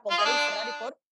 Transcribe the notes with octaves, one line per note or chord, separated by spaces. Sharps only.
F4
G#4
D4